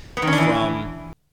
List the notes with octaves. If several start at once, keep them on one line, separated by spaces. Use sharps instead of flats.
B3
D#3
C#4
D4
E3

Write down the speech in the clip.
from